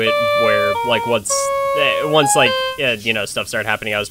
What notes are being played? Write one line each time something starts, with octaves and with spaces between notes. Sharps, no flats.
D5
A#4
C#5
G#5
C5